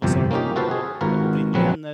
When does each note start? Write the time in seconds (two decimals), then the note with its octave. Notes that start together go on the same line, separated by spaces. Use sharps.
0.02 G1 C2 F2 C3 G4 C5
0.31 A#3 C#4 D#4 F4 G4
0.56 F4 F#4 A4 B4 C5 F5
0.71 G#4
1.01 G#1 G#2 F4 F#4 A#4 B4
1.54 A#1 C#3 F#3 C4 B4